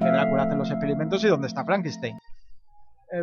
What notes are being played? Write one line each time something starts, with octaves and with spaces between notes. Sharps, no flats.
F3 A3 C4 E5 F5